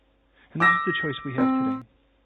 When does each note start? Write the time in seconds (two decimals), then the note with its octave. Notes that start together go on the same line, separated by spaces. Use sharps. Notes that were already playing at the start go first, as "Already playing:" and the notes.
0.60 D6 E6 A#6
1.38 C4